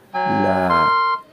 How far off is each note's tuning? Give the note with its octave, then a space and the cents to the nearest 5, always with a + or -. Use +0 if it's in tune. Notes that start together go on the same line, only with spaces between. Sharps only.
F#3 +0 G#5 -40
A#4 -25 C6 +0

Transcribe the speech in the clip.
la